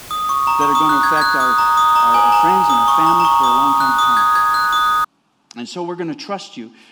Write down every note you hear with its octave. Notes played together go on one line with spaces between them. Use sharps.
D#6
C#6
A#5
C#6
D#6
F#6
G#6
G#6
F#6
D#6
A#5
D#6
A#5
G#5
A#5
D#6
C#6
A#5
A#5
C#6
D#6
F#6
D#6
G#6
G#6
F#6
D#6